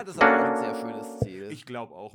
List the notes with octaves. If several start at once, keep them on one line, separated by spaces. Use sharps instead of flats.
A#3 C#4 D4 F#4 A4